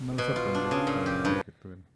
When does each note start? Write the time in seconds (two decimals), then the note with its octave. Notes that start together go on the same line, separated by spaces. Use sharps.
0.18 B2
0.36 F4
0.55 D4
0.71 C#3
0.87 A#2
1.06 G4
1.25 G2